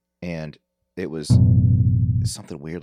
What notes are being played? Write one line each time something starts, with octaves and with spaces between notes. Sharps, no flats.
A1 F#2 B2